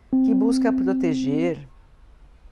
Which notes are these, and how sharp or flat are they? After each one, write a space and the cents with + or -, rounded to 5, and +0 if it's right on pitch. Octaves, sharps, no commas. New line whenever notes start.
C4 -5